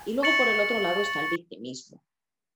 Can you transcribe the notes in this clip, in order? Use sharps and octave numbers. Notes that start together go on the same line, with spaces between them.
C#6 A6 C#7 F#7